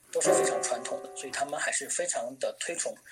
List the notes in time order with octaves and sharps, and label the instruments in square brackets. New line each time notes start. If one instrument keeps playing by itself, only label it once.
[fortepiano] F#4 G4 C5 C#5 D#5